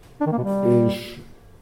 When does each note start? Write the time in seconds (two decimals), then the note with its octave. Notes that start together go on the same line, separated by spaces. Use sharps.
0.21 D4
0.26 D#3
0.32 A#3
0.38 B2
0.43 G3